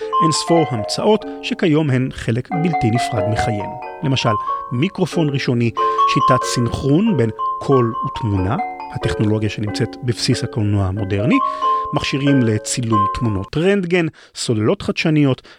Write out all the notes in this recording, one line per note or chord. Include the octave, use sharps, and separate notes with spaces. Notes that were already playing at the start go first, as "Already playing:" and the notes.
Already playing: D#4 A4 C5
C6
A5
F5
D#4 A#4 C#5 F#5
D#5
A5
C#4 F#4 A4
F#4 C5
C#4 A4 C5 F#5
F#5
F5
D#4 F#4 A#4 D#5
F#5
A#5
F#4 A#4 C#5 A5
A#5
A#5
C6
D#4 A#4 C#5 C#6
C#4 A4 C#5
F4 A4 C#5 C6
C#6
C6
F#4 A#4 C#5
F4 A4 C#5 A#5
C6
F#4 A#4 C#5 C#6
C6
A#5
C#4 F4 A#4 C#5 A5
F#5
A5
F4 A4 C#5
C#4 F#4 C5
C#4 A4 C5 C#5
C#4 F#4 C5 C#5
D#5
C6
C#6
D#4 A4 C5 C6
D#4 A4 C#5
F#4 A#4 C#5 C6
A5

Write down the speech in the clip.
אין ספור המצאות שכיום הן חלק בלתי נפרד מחיינו. למשל, מיקרופון ראשוני, שיטת סינכרון בין קול ותמונה, הטכנולוגיה שנמצאת בבסיס הקולנוע המודרני, מכשירים לצילום תמונות רנטגן, סוללות חדשניות,